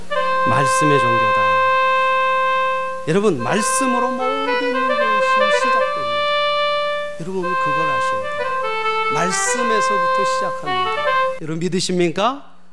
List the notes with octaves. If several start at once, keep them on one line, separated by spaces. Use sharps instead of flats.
D5
C5
C5
B4
C5
A4
B4
B4
C5
D5
C5
C5
D5
B4
C5
D5
C5
D5
B4
C5
A4
A4
A4
G4
B4
C5
F#4
A4
D5
C5